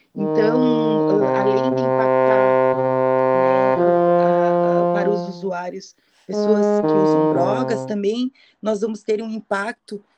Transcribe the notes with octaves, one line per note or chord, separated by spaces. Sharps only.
D#3
C3
C3
C3
F3
G#3
D#3
C3